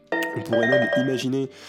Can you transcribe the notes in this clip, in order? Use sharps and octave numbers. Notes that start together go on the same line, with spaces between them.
E4 B4 E5
D5
E5
D5
E5
D5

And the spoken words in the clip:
On pourrait même imaginer